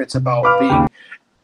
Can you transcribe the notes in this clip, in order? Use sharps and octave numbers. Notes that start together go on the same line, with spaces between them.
C3
B4 F5 B5 D6 F6
D#2 C#3 G5 B5 D6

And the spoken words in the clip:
It's about being